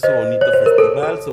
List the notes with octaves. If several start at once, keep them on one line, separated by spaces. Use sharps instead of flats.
C5 D#5
C#5
C5
A#4
A4
A4